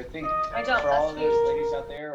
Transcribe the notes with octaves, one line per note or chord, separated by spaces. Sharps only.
D#5
D5
A#4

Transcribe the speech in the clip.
I think I don't. for all of those huge. ladies out there,